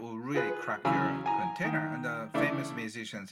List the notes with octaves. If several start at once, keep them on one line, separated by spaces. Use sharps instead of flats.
F4 G#4 B4
E2 C#3 F#3 G#5 B5 E6
G#5 A#5
D#3
C#3 E3 A3 D4 E4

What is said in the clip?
will really crack your container. And the famous musicians